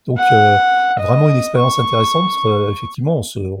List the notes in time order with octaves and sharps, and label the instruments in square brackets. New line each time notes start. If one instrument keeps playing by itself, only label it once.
[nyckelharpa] F#5
D#5
C#6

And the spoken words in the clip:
Donc euh, vraiment une expérience intéressante. effectivement,